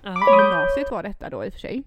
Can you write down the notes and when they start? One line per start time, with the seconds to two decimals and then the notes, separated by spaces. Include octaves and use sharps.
0.16 D6
0.22 B5
0.27 C#5
0.33 D#6
0.39 G6